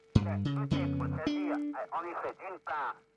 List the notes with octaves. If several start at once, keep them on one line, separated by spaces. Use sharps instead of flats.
G2
C#3
F2 C#3 B3 C#4
D4